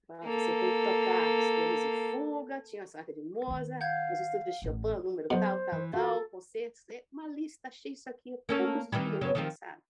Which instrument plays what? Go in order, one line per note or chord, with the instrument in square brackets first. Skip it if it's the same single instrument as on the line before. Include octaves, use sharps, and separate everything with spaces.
[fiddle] A#3 A4
[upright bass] D#3 D#4
[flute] F5 [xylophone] F#5 G6 G#6
[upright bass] A1 E3
[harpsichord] B1 B2 [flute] C5
[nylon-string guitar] E3
[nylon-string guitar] F4 F#4 [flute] A4
[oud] A#3 C#4 A4
D#3 E3 G3
F#2 C#3 F#3
D#3 F3 C4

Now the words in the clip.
Ah, você tem que tocar os prelúdios e fuga, tinha a sorte de Mozart, os estudos de Chopin, número tal, tal, tal, concertos, é uma lista, achei isso aqui há poucos dias, engraçado.